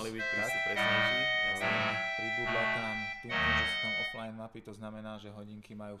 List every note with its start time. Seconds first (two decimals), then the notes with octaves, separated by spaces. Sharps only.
0.18 C5 E5
0.47 E5 G5
0.75 A2 G3 D#5 F#5
1.60 A2 F#3 A3 E5 G5
2.44 B2 A3
3.29 D#2 D#3 F#3 A3 D#5 F#5